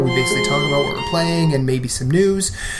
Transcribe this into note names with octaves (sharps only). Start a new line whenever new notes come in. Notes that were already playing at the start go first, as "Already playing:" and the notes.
Already playing: F3 F#3
C6
G#3
A#5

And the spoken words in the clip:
We basically talk about what we're playing and maybe some news.